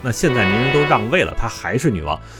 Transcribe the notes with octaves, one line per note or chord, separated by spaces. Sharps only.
G#2 F#3 G3 B3 F#4